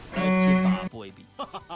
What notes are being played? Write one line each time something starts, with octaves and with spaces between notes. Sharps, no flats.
F#3